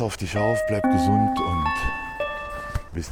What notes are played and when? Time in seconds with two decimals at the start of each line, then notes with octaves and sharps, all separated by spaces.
0.36 D#5
0.84 C4
1.37 C#6
1.66 A5
2.20 D5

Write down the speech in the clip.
auf dich auf, bleib gesund und bis